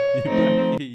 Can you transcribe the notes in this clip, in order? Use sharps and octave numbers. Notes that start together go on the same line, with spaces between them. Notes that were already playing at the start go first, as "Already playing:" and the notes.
Already playing: C#5
F3 A3 C4 D#4